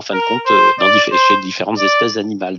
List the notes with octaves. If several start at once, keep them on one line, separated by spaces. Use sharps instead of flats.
A#4
C5
D5
C5
D5